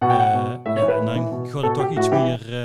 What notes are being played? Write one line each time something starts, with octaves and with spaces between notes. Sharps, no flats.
B2 F#5
G5
F#5
B2
A2 E5
C#5
E3
B4
A2
E3
B2
B2 A4
G4
A2 F#4
E3 G4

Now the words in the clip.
Ja, en dan gaat het toch iets meer